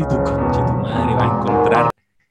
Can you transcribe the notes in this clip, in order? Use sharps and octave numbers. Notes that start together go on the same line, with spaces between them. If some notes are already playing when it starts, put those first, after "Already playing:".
Already playing: C#2 C#3
F#1
E2 B2
F#1
E2 B2
E1 A#2
D#2 G#2 D#3 A#3
A#2